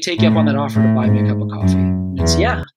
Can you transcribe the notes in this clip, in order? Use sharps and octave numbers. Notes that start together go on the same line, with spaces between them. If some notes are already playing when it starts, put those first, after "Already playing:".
A2
A2
G#2
F#2
E2